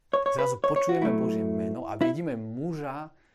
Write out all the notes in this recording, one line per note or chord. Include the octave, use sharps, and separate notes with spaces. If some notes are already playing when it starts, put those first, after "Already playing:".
C#5
C#5
B4
C#5
C#5
F#4
A2 F#3 A3 E4
E4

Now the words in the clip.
zrazu počujeme Božie meno a vidíme muža,